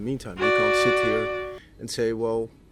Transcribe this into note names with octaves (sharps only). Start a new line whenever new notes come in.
F#4 D5